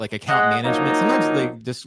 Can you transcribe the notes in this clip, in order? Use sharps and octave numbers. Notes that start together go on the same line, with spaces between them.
G#3 D#5 F#5
F3 F#3 A#3 D#4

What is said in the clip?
like account management. Sometimes they just